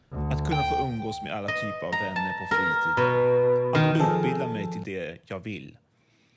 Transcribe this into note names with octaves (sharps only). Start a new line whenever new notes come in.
D2
G5
D#5
A#5
A5
A#4
B2
D#3
F3 G#4 A4